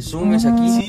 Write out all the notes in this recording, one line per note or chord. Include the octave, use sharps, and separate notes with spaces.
G#3
A3
A#3